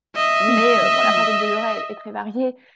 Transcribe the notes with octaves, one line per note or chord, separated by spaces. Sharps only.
D#5 E5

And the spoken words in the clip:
Oui, Mais bon, la pratique de yoga est, est très variée